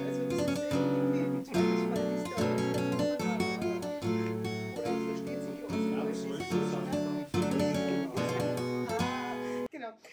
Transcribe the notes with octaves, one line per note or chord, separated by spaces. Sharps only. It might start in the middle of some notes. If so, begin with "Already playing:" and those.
Already playing: C#3 F#3 B3
F4
D4
C#4
D4
C#3 F#3 B3
B2 F#3 A3 F4
D4
F4
B2 F#3 A3 D4
C#4
D4
C#4
F4
D4
A2 F#3 A3 A4
F#4
F4
D4
A2 F#3 A3 F4
F#4
D4
C#3 F#3 A3 F4
D4
C#3 F#3 A3
F#4
D3 F#3 A3 F4
D4
D3 F#3 A3 F4
D4
C#4
D4
C#4
B2 G#3 B3 D4
F4
D4
F#4
A4
B2 G#3 B3 G#4